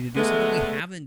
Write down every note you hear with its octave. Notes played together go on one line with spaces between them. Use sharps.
D3 G#3 A3 B3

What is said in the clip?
to do something we haven't